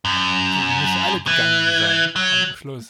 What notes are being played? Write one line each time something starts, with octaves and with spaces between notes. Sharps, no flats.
F#2
E3
F#3